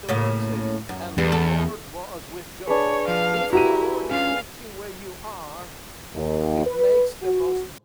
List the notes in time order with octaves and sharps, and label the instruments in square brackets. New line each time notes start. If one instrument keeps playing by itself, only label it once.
[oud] A2 C#3 A#3
F#2
[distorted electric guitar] E2 [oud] G3 B4
[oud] A4
[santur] D4 G#4 B4 [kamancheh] C#5
[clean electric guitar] F3 [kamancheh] F5
[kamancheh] E4 [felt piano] F#4 G4 D#7 [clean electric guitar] A#5
[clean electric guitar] C#4 D4 F4 [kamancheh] F5
[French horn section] D#2
B4
F#4